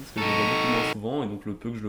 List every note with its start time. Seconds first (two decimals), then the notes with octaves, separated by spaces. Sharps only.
0.18 D#4 A4 A#5 C#6